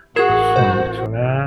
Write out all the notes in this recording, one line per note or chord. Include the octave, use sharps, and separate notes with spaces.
F#4 G#4 A#4 G#6
C5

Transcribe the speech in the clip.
そうなんですよね。